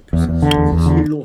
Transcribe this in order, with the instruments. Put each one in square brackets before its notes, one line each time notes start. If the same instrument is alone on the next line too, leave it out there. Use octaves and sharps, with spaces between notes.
[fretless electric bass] E2
E2
D3
E2
E2
D3